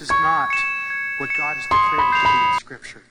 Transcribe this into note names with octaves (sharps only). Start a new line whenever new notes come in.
C#6 G#6
C#7 E7
G#6
C#7 E7
C6 D#6
B5
G6 C7 F7
B5